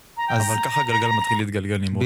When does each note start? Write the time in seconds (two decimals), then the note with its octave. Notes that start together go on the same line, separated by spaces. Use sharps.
0.17 A#5
0.28 G5
0.39 A#5